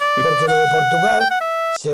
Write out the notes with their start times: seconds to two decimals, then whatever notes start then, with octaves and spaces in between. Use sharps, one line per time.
0.01 D5
0.48 F#5
1.20 G5
1.31 F#5
1.41 E5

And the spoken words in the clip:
porque lo de Portugal se